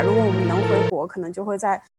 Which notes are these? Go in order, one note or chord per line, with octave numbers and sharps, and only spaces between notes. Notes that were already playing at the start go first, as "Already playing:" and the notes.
Already playing: A2 F3 A#4
A4